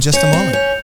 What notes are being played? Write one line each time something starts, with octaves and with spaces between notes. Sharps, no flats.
C#4 G6 C#7 F7
C4
C#4 G6 C#7 F7